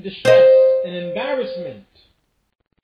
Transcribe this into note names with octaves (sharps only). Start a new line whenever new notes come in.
C5 D#5